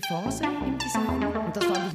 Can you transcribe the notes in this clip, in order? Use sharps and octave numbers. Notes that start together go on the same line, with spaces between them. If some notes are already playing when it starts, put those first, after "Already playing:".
G5
A1
D4
C2
A5
A3
E2
G#3
A3
F4
G5